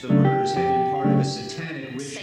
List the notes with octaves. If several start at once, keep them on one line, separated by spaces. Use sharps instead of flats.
C#3 F#3 A3 D4
G4
F2 G4
C#3 F#3 A3 D4